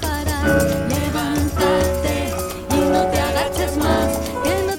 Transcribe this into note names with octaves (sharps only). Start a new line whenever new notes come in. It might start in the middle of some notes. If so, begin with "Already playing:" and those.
Already playing: F#2 E3 G#6
G#1 F#2 D#3 A3 C#4 F#6
B1 B2 F#3 E6
D#6
E1 E2 B2 F#3 A5
F#5
C#5
B1 B2 A3 C#4 E4
B4
C#5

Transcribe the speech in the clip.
parar. Levántate y no te agaches más, que no